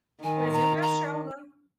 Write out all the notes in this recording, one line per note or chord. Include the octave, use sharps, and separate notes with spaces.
D#3 G#5
A#5
A#5